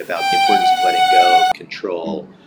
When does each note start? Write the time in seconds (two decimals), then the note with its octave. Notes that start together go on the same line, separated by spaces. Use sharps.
0.17 G5
0.46 F#5
0.76 F#5